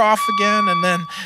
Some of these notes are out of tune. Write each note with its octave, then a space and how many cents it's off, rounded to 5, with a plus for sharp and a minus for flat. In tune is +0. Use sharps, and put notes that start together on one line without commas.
D6 -45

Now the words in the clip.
off again, and then